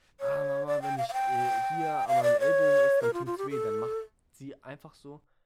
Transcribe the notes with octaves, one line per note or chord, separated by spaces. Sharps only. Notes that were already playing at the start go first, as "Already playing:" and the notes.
C#5
D5
G5
F5
F5
G5
F5
D5
C#5
A#4
F4
F4
G4
A4